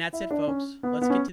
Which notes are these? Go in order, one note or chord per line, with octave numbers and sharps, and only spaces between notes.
E4
D4
C#4
B3
B3
C#4